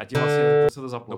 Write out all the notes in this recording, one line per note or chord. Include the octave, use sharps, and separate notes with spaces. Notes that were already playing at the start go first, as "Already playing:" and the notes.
D3